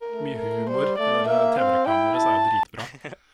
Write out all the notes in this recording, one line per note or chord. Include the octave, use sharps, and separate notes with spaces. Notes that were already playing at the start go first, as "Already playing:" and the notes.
Already playing: A#4
A3
A#4
G3 C5
A3 D5
A#3 E5
C4 F5
E4 G5
A5